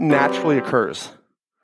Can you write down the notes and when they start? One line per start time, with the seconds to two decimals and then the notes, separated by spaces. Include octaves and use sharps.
0.10 F#3 C4 G4 B4 D5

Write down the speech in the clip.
naturally occurs?